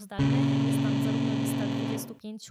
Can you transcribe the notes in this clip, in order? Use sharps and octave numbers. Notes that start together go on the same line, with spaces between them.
A#2 C#3